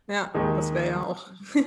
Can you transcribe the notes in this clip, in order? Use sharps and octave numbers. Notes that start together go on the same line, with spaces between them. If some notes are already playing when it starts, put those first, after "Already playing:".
D#2 D#3 G#3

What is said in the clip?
Ja, das wäre ja auch